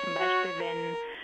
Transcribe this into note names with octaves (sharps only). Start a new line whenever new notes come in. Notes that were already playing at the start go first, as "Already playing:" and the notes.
Already playing: C#5
F#4
A#4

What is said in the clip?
Zum Beispiel, wenn